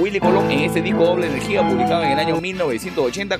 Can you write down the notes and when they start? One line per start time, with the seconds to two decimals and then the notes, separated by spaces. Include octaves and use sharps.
0.22 A2 E3 A5
0.89 A2 E3
1.56 G#2 E3 G#5
1.78 F#5
2.01 G#5
2.23 E3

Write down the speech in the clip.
Willy Colón en este disco Doble Energía publicado en el año 1980